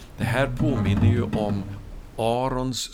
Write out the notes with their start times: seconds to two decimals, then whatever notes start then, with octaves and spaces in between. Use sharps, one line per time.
0.21 B2
0.59 B2
0.68 A#2
0.75 G#2
0.85 G2
0.97 E2
1.01 G2
1.16 G#2
1.33 G#2
1.49 G2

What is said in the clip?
Det här påminner ju om Arons